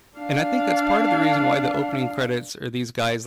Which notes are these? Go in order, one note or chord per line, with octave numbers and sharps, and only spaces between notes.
D4 F5